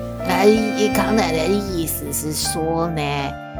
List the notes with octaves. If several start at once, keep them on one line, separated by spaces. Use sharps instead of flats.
C4 G5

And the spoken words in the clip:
那康奶奶的意思是说呢，